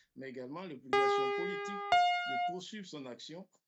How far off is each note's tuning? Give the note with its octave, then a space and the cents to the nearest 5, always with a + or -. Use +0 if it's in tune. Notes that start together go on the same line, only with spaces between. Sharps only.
G#4 -45
F5 +25